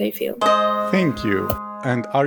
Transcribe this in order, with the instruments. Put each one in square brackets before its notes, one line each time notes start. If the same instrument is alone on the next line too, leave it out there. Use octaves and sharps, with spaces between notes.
[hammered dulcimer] G#3 [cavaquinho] C5 D#5